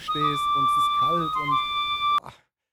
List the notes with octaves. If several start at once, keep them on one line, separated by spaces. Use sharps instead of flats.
D#6
D6
D#6
C6
D6